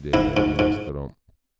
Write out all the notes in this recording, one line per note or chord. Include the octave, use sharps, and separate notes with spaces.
G#2 E4
G#2
G#2